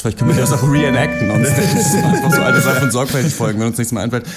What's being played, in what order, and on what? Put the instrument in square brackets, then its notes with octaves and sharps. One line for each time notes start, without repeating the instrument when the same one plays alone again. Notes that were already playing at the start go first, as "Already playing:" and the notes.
[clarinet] G3 [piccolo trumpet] B4
[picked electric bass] D2 F3 B3 [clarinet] D5
[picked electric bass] G#2 [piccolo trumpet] G#5
[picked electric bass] D#3 F#3 G3 [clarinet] C#5 [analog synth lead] F6